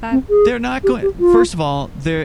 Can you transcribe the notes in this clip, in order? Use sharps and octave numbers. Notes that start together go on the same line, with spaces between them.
C4
G#4
G4
G4
F4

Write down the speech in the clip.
that. they're not going. First of all, they're